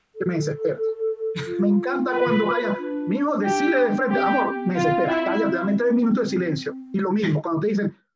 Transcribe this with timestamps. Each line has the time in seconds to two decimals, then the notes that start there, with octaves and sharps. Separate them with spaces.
0.15 A4
1.47 F4
2.13 B4
2.79 D4
3.44 G4
4.10 C4 G4
4.32 C4
4.48 C4
4.54 B3
4.76 C4 F4
5.09 E4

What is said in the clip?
que me desesperas. Me encanta cuando callas. Mijo, decirle de frente, amor, me desesperas, cállate, dame tres minutos de silencio. Y lo mismo, cuando te dicen,